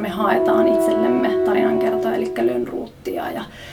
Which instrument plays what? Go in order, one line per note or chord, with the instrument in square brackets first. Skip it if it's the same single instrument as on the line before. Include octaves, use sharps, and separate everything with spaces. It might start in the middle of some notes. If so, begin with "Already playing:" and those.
[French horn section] E4 F#4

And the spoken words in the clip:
me haetaan itsellemme tarinankertoja eli Lönnruuttia ja